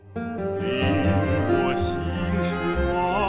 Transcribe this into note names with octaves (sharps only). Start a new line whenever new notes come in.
A#3
G3
G3
G2
G2
G2
F4